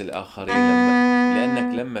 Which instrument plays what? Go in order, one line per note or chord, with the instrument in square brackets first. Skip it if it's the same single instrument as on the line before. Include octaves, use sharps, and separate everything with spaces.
[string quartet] B3